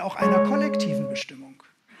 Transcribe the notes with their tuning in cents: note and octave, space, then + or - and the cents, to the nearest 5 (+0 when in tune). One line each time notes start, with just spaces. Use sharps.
G#3 +5 C#5 +0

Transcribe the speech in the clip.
auch einer kollektiven Bestimmung.